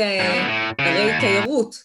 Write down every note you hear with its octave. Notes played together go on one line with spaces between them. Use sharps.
G#2
D3 B3
A2
C#3
D#2
A2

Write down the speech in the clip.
אה, ערי תיירות,